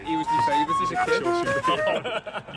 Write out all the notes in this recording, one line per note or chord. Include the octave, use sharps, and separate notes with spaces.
A5
A#5
A5
C#6
F#5
A#4
F4
C#5
C6
D#5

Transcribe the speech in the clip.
he was my favourite as a kid. Actual superhero.